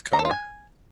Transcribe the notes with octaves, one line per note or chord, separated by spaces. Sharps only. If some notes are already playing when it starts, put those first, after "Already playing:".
A#5
A4
F4
G#5